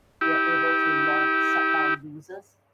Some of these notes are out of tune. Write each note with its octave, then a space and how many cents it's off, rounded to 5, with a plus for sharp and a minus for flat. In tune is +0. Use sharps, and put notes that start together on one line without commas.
E4 -35 G4 +0